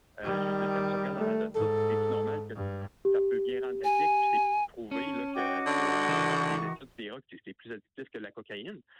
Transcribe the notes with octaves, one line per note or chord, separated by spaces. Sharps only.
D#3 G3
A3
G#2 A4
G2
G4
G#5
C#4 A5
D#4 F#4 G5 D6
D3 C#6
E3 A#4